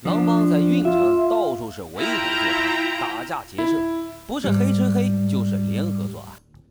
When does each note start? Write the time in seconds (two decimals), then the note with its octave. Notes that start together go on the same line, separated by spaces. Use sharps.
0.05 F3 D4
0.85 F4 E5
1.97 E4 F4 G5 A#5
3.58 E4
4.44 G#2 G3